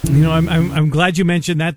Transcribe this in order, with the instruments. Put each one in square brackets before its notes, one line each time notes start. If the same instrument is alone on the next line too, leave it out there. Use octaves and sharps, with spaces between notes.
[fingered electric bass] D#2 C#3 E3
D#3
E3
C#3